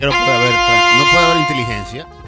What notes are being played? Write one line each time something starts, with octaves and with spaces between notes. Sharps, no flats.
F4 F5